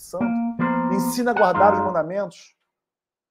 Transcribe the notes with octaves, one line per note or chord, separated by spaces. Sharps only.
A#3
F3 A#3 B3 G4 A#4 C5
F#5
F#2 G#3 D#4 F4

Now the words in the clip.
Santo. Ensina a guardar os mandamentos.